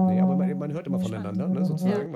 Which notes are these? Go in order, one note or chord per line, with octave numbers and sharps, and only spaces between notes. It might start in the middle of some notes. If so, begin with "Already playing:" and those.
Already playing: F#3
F#3
F#3
F#3
F#3
D#3
F#3
G#3